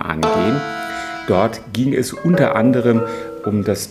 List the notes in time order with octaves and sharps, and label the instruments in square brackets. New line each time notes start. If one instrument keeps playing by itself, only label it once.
[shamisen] A3 [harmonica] E4 F4 F#5
[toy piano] G4 D5
D4 F4 G#4 A#4 C5 C#5
E4 A#4 B4
E6